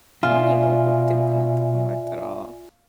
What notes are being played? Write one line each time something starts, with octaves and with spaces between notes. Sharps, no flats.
B2 F4 D5 E5 G#5